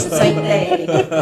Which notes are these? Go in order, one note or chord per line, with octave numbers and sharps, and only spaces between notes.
D#3 G#4